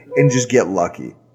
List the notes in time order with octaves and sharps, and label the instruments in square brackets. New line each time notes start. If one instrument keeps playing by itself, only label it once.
[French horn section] B4